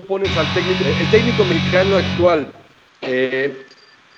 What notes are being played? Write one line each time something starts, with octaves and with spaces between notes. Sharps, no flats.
F#2 C#3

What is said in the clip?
pones al técnico? El técnico mexicano actual, eh,